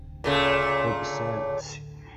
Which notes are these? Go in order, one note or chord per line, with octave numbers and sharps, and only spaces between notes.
A#2 C#3 A3